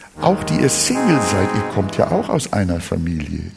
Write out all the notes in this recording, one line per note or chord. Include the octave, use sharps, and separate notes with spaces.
D#2 D#3 G#3
B2 G#3 C4 D#4 G#4
G2 E3 G#3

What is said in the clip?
auch die ihr Single seid, ihr kommt ja auch aus einer Familie.